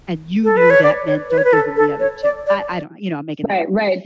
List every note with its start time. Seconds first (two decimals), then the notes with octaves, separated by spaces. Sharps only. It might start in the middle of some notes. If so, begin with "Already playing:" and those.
0.44 A4
0.57 B4
0.70 C#5
0.83 D5
1.07 C#5
1.30 B4
1.38 C#5
1.45 B4
1.53 A4
1.76 A4
2.00 C#5
2.23 D5
2.47 D5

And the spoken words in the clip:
And you knew that meant don't give them the other two. I, I don't, you know, I'm making right, right.